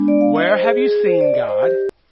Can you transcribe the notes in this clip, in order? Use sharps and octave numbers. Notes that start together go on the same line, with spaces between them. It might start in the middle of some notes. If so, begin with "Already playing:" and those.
Already playing: G#3 B3 D4
D5
F5
D#5
C5
G#4
G#4
G#4
C5
D5
D#5
C5
G4